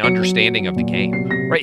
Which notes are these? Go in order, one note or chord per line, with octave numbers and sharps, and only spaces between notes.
F#3 C#7
F#3
F#3
F#3
A#2
F#3
C3 C7
C3 A#6